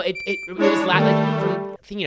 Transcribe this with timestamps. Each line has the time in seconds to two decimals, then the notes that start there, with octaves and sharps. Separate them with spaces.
0.15 D7
0.58 G#3 D4 E4 C#5
0.92 D#3 G3 A3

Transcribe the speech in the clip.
It it it was la- like from you